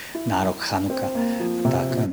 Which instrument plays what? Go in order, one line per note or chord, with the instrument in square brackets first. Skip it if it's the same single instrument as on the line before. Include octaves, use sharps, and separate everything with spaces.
[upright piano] E4
C4
A#3
F3
C3
A#2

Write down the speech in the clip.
nárok Chanuka tak